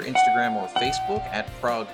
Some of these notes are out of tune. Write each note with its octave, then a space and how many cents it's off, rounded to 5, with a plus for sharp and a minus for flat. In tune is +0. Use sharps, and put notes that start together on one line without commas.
F#5 +10
F#5 +35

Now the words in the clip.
Instagram, or Facebook at Prague